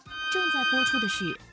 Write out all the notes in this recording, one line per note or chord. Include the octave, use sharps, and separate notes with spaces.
D#6 G6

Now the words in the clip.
正在播出的是